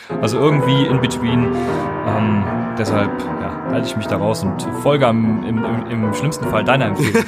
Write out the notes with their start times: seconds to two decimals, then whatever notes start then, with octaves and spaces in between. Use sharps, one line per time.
0.09 D2 C3 F3 G#4
0.23 G#4
0.36 A4
0.49 C#2 C3 E3 B4
0.62 B4
0.75 A#4
0.89 E1 E2 B2 G3 A#4
1.28 E2 B2 G3 A4
1.42 G4
1.55 F4
1.67 G#1 G2 D#3 G3
2.07 E1 E2 B2 F4
2.46 A#1 A#2 F3
2.87 F2 D3 F#3 B3
3.25 F1 D#2 D#3
3.65 C2 C3 F3 C4
4.05 D2 C3 E3 D#4
4.45 B1 B2 F#3
4.64 E4
4.74 A4
4.85 E1 D#2 D3
5.23 E2 B2 F#3
5.57 A#4
5.63 A1 A2 F3 A4
6.03 F1 D#2 D3 B4
6.42 C2 B2 F#3 A#4
6.69 A4
6.81 D#3 F#3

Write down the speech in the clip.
Also irgendwie in between. Ähm, deshalb, ja, halte ich mich da raus und folge am, im, im, im schlimmsten Fall deiner Empfehlung.